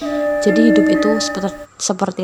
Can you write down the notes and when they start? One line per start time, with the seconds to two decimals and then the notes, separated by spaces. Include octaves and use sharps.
0.01 D4 E5
0.06 D5
0.49 D#4
0.95 D4